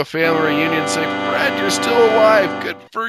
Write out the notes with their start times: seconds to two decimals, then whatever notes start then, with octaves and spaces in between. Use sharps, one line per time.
0.23 G2 B2 C4 D4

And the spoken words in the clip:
a family reunion and say, Fred, you're still alive. Good for